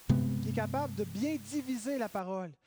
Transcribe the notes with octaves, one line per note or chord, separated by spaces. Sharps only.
G2 C3 G#3 B3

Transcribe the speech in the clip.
qui est capable de bien diviser la parole,